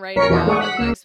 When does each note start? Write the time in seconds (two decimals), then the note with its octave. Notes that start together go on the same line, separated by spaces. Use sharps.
0.15 A#1 C#4 A#4 C#5 B6 C#7
0.28 E2 B2 E3 F3
0.46 G#2 G#3 A3 D5 C#6 D#6
0.57 F#5 B6
0.77 C#2 A#3 E6